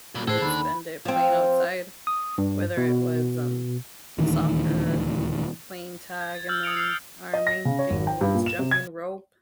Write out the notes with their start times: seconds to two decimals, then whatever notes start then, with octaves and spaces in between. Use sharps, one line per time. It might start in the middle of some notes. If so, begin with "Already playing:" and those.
0.15 A#2 G3
0.27 A2 D4 G#4 A4 C5
0.41 D#2 D#3 B5
1.05 F3 C4
2.07 D#6
2.38 G2
2.77 B2
4.18 D#1 D2 D#3 E3
6.21 G#6
6.35 A6
6.48 E6 F6 G6 G#6
6.63 D#6 C#7 D7 F7
6.77 F6 C7
7.33 D#5
7.47 A#6
7.65 C#3
7.79 C#5
7.90 G#1
8.07 G5
8.21 G2
8.35 A#2
8.46 E7
8.59 C3
8.71 G#6